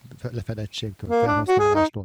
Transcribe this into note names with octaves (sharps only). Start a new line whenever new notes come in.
A#3
D4
F#4
G#4
D#4